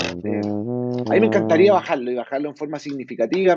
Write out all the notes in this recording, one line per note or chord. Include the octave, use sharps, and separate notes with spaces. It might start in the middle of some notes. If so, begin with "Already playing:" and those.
Already playing: F2
G#2
B2
A2